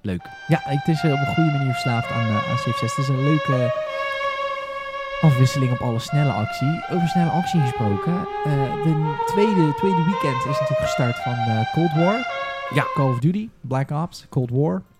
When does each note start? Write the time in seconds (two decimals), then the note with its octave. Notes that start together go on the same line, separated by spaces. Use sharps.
0.22 G5
0.95 F5
1.68 F5
2.06 C#5
3.16 C#5
3.52 D#5
3.89 C#5
4.62 C#5
6.09 F5
6.45 F5
6.82 G5
7.55 G#4
7.93 G4
8.29 G#4
9.02 A#4
9.76 A#4
10.12 C5
10.49 D#5
10.85 F5
11.22 G5
11.95 F5
12.32 C#5
12.69 C5